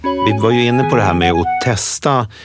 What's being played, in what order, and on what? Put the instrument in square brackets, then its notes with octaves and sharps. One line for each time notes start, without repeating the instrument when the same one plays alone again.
[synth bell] C#4 F#4 C#5 [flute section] B5
[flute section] B5
G#5
B5
G#5
[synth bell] D#3 B3 G#4
[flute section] F#5
G#5
F#5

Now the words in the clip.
Vi var ju inne på det här med att testa